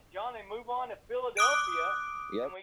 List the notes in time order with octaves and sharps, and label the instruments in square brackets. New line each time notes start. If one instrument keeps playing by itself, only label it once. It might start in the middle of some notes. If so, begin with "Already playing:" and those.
[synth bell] D6 D#6 F#6 D7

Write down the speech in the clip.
John they move on to Philadelphia. Yep. And we